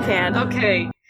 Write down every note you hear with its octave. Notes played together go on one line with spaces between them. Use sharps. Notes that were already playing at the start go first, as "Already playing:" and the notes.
Already playing: B2 G3 B3 D4 G4 F#6
A2 G3 B3